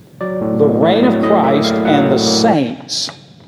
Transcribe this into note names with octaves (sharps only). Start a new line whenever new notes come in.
F#3 D5
A2
A#3
A2
F#3 D#5
A2 D#5
A#3 E5
A2 F5
F#3 F#5
A2
A#3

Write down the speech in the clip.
the reign of Christ and the saints